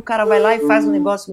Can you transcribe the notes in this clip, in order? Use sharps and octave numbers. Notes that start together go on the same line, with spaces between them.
A4
D4